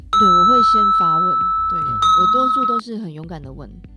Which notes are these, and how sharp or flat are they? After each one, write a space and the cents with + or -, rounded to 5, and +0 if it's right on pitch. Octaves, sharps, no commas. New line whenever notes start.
E6 -10
E6 -45